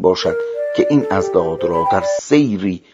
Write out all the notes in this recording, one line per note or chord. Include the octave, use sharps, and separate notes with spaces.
A#4
D5
A4
G4
C5
B5
G5
D5